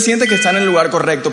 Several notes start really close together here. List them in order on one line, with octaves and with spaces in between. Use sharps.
B6 G7 F#6 D#7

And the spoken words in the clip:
sientes que estás en el lugar correcto.